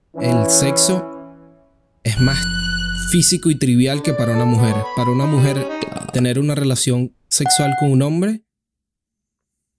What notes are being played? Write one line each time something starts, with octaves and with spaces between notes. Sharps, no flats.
E3 C#4
F#1 F3 F#6
D3
D5
D5
A4
B3
C#5
B5
B5
D#4
G3
C#4
D#4
F#5